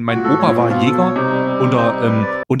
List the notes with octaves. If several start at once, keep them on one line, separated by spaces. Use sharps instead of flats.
F#4
A#2
A2 A4
A2 C#5
A#2
C4
B2 F4
A4
C#5
C3 D#4
G3
G3
C4
D#4
G3
B4
D5